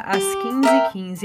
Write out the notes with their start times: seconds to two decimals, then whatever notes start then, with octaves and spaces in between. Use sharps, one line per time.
0.13 G4
0.63 A#4 E5 G5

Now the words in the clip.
às 15h15, 15,